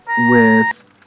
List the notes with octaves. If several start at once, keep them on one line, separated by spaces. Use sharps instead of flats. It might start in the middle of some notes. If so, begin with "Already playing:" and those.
A#5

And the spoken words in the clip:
with